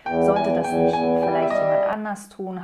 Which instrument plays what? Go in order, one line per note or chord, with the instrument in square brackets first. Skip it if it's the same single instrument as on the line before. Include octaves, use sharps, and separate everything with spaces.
[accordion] E2 [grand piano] G5
[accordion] E2 [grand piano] G#5
[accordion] E2 [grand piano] G5
[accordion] E2 [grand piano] G#5
[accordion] G3 [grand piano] G5
[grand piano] E5
[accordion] G3 [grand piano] D#5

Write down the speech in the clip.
sollte das nicht vielleicht jemand anders tun?